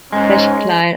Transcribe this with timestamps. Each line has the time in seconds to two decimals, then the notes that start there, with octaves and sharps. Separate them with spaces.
0.13 G#2 G#3 C#4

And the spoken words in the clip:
recht klein.